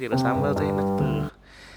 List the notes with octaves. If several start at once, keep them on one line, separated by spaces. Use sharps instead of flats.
C3
G2
G2
G3
D2